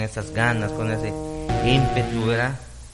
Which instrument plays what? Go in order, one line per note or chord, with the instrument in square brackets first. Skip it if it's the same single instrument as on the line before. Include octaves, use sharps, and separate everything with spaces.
[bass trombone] D#3
[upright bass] A1 [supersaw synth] A#2 [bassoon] F#4